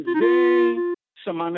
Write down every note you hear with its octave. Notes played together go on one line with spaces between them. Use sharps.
F4
D#4
F4
F4